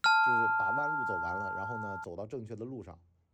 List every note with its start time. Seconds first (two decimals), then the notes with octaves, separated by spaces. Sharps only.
0.04 A5 F6